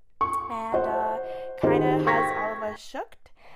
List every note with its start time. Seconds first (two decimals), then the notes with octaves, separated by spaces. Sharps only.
0.21 C#6
0.72 C5 F#5
1.63 D#3 G4 G#4 A#4 C5
2.06 G5 C#6 G#6 A#6 B6